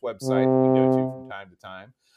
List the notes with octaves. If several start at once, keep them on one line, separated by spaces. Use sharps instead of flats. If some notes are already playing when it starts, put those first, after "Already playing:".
C3